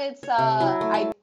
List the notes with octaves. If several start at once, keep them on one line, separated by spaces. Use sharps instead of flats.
C#5
C3
F#3 E4
A3
A5